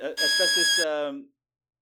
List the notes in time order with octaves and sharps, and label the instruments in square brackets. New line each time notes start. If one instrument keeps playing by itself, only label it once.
[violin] G#6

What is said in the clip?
Uh, asbestos. Um,